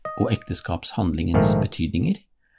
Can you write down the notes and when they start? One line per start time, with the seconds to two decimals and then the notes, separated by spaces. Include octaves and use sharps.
0.05 D#5
1.34 A#1 G#2 D#3 A3 A#4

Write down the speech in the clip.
og ekteskapshandlingens betydninger